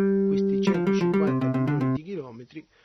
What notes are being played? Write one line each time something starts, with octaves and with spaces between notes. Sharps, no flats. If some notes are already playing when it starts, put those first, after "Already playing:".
Already playing: G3
G3
F3
G3
F3
G3
C3
C3
C3
D3
C3